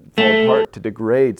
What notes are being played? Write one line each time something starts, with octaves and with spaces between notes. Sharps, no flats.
A3